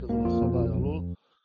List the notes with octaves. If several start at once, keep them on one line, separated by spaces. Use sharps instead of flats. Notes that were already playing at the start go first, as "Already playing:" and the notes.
Already playing: B1
G#2 A#3
F2 F4
F2 B2
B1
B1